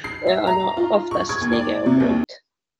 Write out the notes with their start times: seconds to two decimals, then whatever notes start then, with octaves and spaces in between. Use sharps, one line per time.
0.04 C7
0.27 E5
0.47 A#5
0.77 F4
1.11 C#6
1.29 G#6
1.41 D#2
1.53 D5
1.86 C3
2.00 D#2